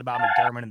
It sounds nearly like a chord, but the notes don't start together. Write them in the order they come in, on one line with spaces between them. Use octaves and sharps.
A5 F5 G#5 F#5